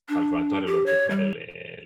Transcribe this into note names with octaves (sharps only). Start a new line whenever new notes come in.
D4
G4
C#5
G3